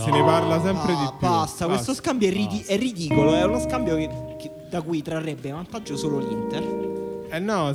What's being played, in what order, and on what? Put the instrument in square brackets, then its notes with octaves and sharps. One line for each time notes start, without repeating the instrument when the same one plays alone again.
[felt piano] F#4 A4 E5 A#5 B5
[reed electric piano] D2 B2 [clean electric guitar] D#4
[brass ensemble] A1 G3 A#4